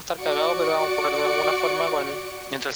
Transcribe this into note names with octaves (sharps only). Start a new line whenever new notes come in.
F#4 D5 C#7 D7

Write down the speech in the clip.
estar cagados, pero vamos a poder de alguna forma, con el, mientras